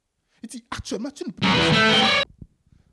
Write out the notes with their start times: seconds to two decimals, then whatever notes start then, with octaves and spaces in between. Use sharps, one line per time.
1.43 F#2
1.55 E2 B4
1.72 A3
1.89 B3 G5
2.03 C#5 D5